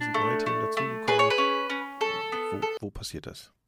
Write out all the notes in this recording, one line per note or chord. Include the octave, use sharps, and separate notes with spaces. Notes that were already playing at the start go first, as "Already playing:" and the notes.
Already playing: D4
A3
A3
A3
G#4 B4
C#5
B4
C#4
C#4
A4
B3
A4